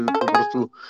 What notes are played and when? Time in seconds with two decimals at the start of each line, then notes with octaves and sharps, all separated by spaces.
0.08 C#4
0.15 A4
0.21 C5
0.28 D#4
0.35 G#4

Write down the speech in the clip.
po prostu